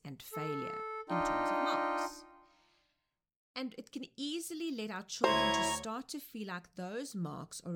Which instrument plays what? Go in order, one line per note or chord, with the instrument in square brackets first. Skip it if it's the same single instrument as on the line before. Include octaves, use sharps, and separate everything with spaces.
[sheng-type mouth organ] A4
D4 D#4 F4 D#5 G5
[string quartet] D2 C#5 G#6 [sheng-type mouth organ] E4 [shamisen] C5 [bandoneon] A#5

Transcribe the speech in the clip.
and failure in terms of marks. And it can easily lead our children to start to feel like those marks are